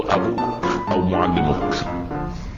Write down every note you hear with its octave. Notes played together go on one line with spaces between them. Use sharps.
F#3 C#4 F4
B2 A5
F#3 C#4 F4 B5
B5
G#2 A5
G#3 D4 F4
G#5
G#2 F#5
G#3 D4 F4 F5
F2
D3 F3